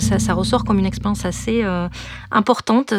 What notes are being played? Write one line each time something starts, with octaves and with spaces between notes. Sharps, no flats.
B1 G2 A3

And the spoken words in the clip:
Ça, ça ressort comme une expérience assez importante